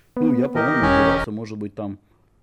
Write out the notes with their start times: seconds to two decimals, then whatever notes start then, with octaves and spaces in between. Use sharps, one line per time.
0.17 B3
0.55 E3 G4 A#4 D#5
0.82 E1 C#4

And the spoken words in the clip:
ну, я, по-моему, убирался, может быть, там